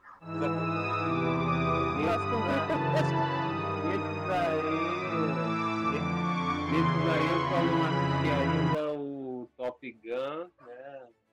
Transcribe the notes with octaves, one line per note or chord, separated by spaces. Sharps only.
G#2 E3 E6
D#6
E2 C3 E3 D6
D#6
G2 D3
B5
F#2 C#3 E3 A5
B5
G2 D#3 D#6
F#2 D#3
D6
A2 E3 E6
D6
F2 D3 D6
C#6
E2 C#3 E3 C6
C#6
F2 C#3 E3 B5
B5
F2 C#3 E3 B5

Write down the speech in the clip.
Já concluí. Desses, desses aí. De, desses aí eu só não assisti ainda o Top Gun, né?